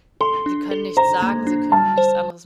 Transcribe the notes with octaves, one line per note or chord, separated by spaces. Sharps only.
A4 C6
D4
A4
C5 A#5
A#3
D4
G3 A5
C5